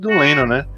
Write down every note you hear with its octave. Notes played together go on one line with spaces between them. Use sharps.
F#4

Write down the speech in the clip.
do Lennon, né.